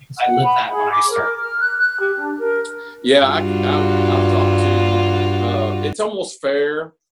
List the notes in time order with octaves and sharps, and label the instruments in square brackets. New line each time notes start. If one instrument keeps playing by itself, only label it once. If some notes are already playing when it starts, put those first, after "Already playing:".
[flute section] F#5
B5
G#4
D6
A#4
F6
F#6
F#6
G4
D4
A#4
[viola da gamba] G2 F4 F#4